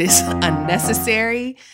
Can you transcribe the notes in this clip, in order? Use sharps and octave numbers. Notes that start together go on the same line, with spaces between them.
F2 F5
F2
D#3
D#3
F2 F#5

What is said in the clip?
is unnecessary.